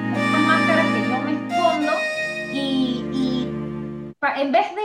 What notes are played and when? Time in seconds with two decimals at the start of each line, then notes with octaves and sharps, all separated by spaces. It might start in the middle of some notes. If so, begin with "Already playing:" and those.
Already playing: A#2 G#3 C4 D#4
0.15 D5
1.51 F5
1.83 D#5
2.17 D2 D3 F3